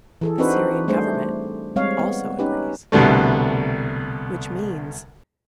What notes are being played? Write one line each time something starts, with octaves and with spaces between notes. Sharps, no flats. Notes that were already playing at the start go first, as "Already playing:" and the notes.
E3 G#4 A4
C4 D4 D#4 F#4 B4 C5
G3 A3 D4 G#4 C5
G3 G#3 C4 C#5 F5
B3
C#4 D#4 G4 B4
C2 B2 D3 G3 A3